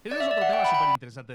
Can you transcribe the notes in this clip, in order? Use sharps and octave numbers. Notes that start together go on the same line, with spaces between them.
D5
E5
D5
F#5
G5
B5
B5